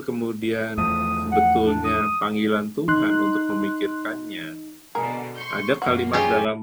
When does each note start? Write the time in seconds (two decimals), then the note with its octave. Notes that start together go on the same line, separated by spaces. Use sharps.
0.78 E2 F3 A3 D#6
1.32 F#5
1.65 D4
1.85 D#6
2.88 D#4 C6 F#6
4.95 B2 D3 G#4 A#4
5.35 C6 C#6 G6
5.82 F#2 A#3 F#4
6.13 C#3 G3 C#4 F4 G4 G#4